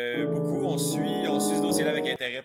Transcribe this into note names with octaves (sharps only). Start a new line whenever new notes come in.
C#3 E3 A3 D4
C#3 E3 A3 D4
D#3 G#3 B3 D4
D#3 G#3 B3 D4
D#3 F#3 A#3 D#4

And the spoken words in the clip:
beaucoup. On suit, on suit ce dossier-là avec intérêt.